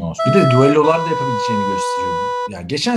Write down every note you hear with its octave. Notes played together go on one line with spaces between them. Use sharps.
E5
B4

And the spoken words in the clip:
Mahomes. Bir de düellolar da yapabileceğini gösteriyor. Yani geçen